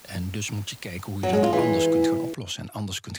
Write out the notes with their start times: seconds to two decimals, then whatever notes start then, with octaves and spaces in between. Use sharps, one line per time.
1.23 F#3
1.33 G#3
1.43 F4
1.53 E3